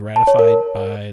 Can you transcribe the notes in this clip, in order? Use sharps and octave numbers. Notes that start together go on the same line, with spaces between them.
A5
C#5
A#4